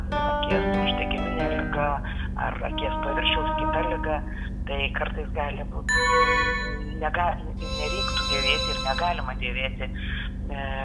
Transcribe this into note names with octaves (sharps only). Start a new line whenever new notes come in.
D4
G3
B3
E5
D#3
D#4
B4 C#6 A6
C5 E6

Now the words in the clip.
akies uždegiminė lyga ar akies paviršiaus kita lyga, tai kartais gali būti, nega, nereiktų dėvėti ir negalima dėvėti e,